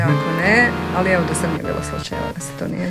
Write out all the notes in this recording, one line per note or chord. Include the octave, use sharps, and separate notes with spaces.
G#3 C4 D4 A4 C5
E2 D3 F3 F#3 G#3 A#3
D2 E5
D2 A#3 A#4
C#3